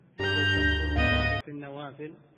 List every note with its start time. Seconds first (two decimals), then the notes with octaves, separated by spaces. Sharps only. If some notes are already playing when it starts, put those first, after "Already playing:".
0.20 G2 G4 A#5 G6
0.57 D2 D4
0.96 C#2 G#2 B3 D#5 F5